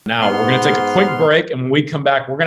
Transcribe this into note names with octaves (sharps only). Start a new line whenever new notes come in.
G#2 B3 C6 F6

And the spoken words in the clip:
Now, we're going to take a quick break, and when we come back, we're going